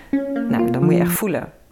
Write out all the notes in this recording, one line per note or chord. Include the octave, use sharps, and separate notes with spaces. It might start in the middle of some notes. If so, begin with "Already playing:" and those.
C#4
A#3
F4
F3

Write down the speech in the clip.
Nou, dan moet je echt voelen.